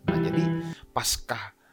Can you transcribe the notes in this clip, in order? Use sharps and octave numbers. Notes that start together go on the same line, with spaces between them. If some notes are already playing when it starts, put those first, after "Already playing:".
E3 G3
E3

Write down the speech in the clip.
Nah, jadi Paskah